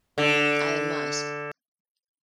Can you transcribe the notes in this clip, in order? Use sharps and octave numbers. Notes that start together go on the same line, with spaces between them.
D3